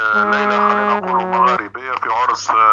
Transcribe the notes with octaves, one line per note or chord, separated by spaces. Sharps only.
G#3
F#3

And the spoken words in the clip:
ليلة خلينا نقول مغاربية في عرس